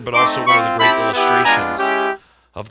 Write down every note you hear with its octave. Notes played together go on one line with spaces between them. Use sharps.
A3 C4 D#4 C6 D6
C4 F4 B5 C#6
C4 E4 G4 A5 B5
B3 E4 G4
G#3 B3 D4 F4 G#5 A#5
G#3 C#4 E4 G4